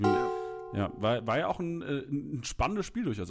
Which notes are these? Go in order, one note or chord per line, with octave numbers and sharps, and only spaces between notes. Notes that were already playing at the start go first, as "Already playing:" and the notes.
F#4 A4 F#5 G5 C6 F6